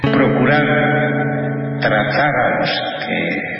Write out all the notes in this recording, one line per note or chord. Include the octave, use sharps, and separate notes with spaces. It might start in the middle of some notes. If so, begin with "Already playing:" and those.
C#3 A3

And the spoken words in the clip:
Procurar tratar a los que